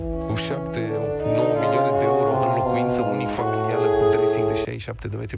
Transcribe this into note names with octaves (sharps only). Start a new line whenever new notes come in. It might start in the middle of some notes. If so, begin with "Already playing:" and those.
Already playing: E3
C#4
D3 D4
D#4
C#3 F4
F#4
C3 F4
B2 F4
G#2
A2 F#4
G#4